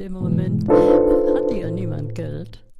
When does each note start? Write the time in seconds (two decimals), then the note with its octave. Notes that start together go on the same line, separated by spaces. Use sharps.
0.21 G#2 B2 E3 G#3
0.68 D4 D#4 F4 A4 B4 C5
1.63 A2